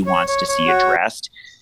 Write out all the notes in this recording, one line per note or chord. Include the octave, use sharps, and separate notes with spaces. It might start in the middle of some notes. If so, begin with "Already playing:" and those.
C#5
C#5
C#5
F#4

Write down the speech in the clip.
wants to see addressed